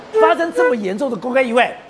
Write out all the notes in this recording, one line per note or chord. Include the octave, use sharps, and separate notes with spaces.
A4
B4